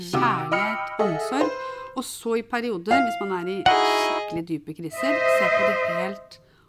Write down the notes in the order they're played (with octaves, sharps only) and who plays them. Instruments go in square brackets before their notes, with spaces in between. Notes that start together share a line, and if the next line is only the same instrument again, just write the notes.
[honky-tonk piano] C3 D#3 F#4 G5 D6 E6
D#5 G5 B5 E6 F6 C#7
G#4 A4 D#5 E5 F#5
B4 C5
[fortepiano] F5
[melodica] D#4 E4 F#4 [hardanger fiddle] G#4 D#5 [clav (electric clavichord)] F#5
[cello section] C5 D#5 E5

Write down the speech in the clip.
kjærlighet, omsorg. Og så i perioder, hvis man er i skikkelig dype kriser, se på de helt